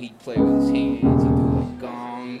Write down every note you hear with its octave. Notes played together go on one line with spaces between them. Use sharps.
C#2 C#3 G#3 B3
E1 D#2 C#3